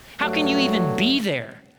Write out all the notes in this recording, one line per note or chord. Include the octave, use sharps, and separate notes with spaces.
G2 F#3 A3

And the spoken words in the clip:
How can you even be there?